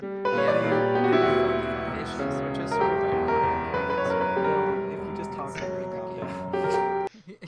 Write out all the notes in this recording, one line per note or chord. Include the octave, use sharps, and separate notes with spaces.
G3
B4
A#2
C#5
D5
A#2
G4
B3 G4
F#4
E4
D2 F#4
B3
E1
C#3
E1
A#4
F#1 G4
E2
A#4
E2
F#2 B4
B4
C#5
F#2 A#4
B4
G3 G4
A#4
E1
E1
E1
F#3
F#3
F#2
F#3 G4
A#4
G4